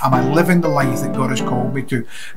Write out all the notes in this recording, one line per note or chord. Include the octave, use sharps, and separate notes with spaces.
D3 F#3 D#4 E4 G4 A#4
C5
D3 G3 D4 E4 C#5
A3
E2 C#3 G3 A3